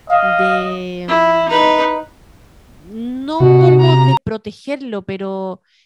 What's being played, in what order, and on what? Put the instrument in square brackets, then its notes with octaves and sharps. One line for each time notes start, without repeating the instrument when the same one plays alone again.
[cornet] D#5 [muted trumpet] F5
[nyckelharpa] E4
D#4 B4
[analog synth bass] C3 [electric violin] F#4
[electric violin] A#5